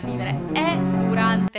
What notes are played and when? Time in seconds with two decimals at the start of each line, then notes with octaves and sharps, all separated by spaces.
0.03 D#2 B2
0.26 D#2 C#3
0.38 F3
0.48 D#3 F#3
0.71 C#3 F#3
0.93 D#2
1.15 D#2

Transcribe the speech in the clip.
vivere e durante